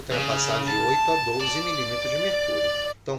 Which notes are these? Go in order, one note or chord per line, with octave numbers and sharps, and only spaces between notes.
C#3
A5
D5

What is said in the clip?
ultrapassar de 8 a 12 milímetros de mercúrio. Então,